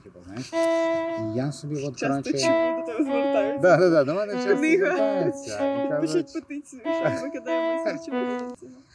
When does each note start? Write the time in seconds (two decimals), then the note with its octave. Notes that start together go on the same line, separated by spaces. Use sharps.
0.53 E4
2.43 E4
3.06 C#4
4.32 B3
4.95 C#4
5.59 C#4
6.85 E4
7.48 E4
8.11 B3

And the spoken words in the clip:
типу, знаєш. І я собі от Часто коротше. чую, до тебе звертаються. Да, да, да, до мене часто Книга. звертаються і Підпишіть кажуть, петицію, що ми викидаємо із харчового ланцюга.